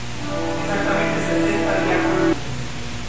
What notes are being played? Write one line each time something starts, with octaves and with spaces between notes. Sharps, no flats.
G2 E3 D4
E4
F#4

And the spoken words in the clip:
Exactamente 60 días antes.